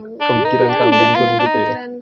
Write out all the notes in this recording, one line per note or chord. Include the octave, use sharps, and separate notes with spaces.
D4
D#4
D4
D4
F4
D4
D#4